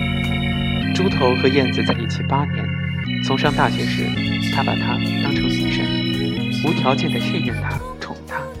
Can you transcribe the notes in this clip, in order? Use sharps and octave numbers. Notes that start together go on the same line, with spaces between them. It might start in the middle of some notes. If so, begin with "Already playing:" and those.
Already playing: F#1 E2 C#3 F#3 A#3
G2 D#3 G3 C4
F#2 C#3 F3
B2 F#3 B3
A2 F3 A3 C#4
B2 F#3 B3 E4
B2 G#3 B3
G#1 G2 D3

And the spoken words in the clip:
猪头和燕子在一起八年，从上大学时，他把她当成女神，无条件的信任她，宠她，